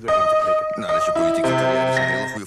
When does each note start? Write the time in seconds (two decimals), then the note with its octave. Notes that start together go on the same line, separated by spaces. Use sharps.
0.08 D#5
0.89 D#5
1.15 E4
1.44 C3
1.97 A#6